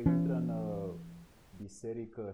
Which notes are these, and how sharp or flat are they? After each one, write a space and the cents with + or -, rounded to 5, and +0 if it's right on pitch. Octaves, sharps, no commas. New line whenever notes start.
E3 +45 C#4 +25